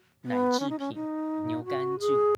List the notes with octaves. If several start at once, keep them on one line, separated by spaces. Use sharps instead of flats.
B3
C#4
D#4
C#4
D#4
F#4
G#4